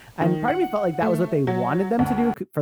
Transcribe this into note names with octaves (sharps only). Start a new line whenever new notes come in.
D#3
F#5
A3
F#3
D2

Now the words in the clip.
And part of me felt like that was what they wanted them to do for